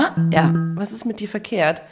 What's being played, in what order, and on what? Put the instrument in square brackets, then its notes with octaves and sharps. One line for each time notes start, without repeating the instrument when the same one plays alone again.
[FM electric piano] E3
E3
E3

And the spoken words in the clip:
ne? Ja. Was ist mit dir verkehrt?